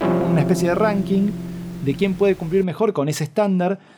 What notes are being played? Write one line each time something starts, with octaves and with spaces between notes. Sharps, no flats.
C3 F3 G3 C#4 E4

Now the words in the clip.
una especie de ranking de quién puede cumplir mejor con ese estándar,